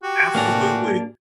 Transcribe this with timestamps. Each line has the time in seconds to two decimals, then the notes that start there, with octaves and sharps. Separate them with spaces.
0.03 F#4 G4
0.35 A2 E3 A#3 D4 A#5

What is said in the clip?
Absolutely.